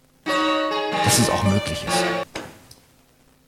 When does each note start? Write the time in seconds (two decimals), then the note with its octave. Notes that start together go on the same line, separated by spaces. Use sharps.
0.26 D#4 F#4 C#5
0.71 G#4
0.92 D#3 G3 A#3
1.12 A#2
1.45 D5
1.87 F2 A2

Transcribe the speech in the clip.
Dass es auch möglich ist.